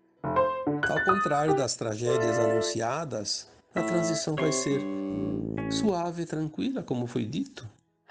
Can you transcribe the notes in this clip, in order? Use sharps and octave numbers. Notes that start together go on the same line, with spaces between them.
F1
C5
D3
F#6
A6
D#6
G4
F4 A4 D5 E5
A2 E5
C3 C#5 C6 C#6
G2
A1
C#4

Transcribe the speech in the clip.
Ao contrário das tragédias anunciadas, a transição vai ser suave e tranquila, como foi dito,